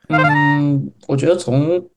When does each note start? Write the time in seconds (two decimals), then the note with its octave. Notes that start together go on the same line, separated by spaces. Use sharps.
0.13 F5
0.18 C5
0.24 F5
0.29 A5
0.35 A#5